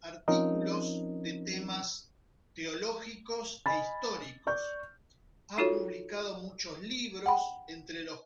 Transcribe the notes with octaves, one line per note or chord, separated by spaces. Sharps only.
F3 C4 C#4 D#4 A#4 D#5
D#5 G#5 B5 A6
D5 C#6 G6
D#4 F4 F#4 A4 C#5
F#5 G5 B5